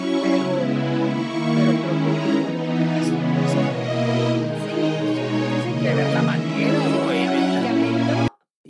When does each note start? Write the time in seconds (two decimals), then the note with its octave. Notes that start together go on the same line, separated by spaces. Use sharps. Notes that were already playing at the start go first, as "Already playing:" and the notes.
Already playing: F#3 C#4 E4 C#6
0.37 C#3 G#3 B3 E4 E6
1.02 D#3 A#3 E4 C#6
1.67 D#3 G#3 C#4 E4
2.00 A#5
2.33 E3 B3 D#4
2.97 C#3 E3 G#3 B3 E5
3.30 C#5
3.62 B2 A#3 E4 D#5
4.28 D#3 G#3 D#4
4.60 D#5
4.93 B2 G#3 D#4 C#5
5.58 C#3 E3 A#3 D#5
6.23 D#3 G#3 C#4 E4 E5
6.88 F#3 C#4 E4 F#5
7.53 A#2 A#3 C#4 E4
7.86 G#5